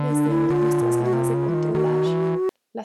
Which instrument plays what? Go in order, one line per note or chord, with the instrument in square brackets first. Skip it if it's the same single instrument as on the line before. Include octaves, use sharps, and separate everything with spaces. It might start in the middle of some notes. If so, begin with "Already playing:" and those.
Already playing: [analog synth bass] D3
[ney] D4
E4
[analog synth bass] D3 [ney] F4
[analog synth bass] B2
[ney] F#4
[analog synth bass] C3 [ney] F4
[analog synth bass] C#3
E3
D#3
[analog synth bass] D#3 [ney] F#4
[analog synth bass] E3